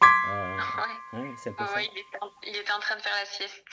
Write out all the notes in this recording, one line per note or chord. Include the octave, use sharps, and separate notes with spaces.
C6 D6 G#6 B6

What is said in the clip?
Euh, ouais. c'est un peu ça. Il, était, il, était, en train de faire la sieste.